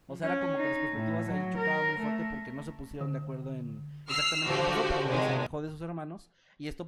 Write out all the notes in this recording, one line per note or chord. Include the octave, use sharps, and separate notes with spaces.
C#4
D#4
A2
F#3
A#4
A3
D3
E6 F6 C7
D3 F3 F#4 G4
G#1 C3 G#3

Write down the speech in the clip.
O sea, era como que las perspectivas ahí chocaban muy fuerte porque no se pusieron de acuerdo en exactamente qué pasó, pero Bobby se alejó de sus hermanos y esto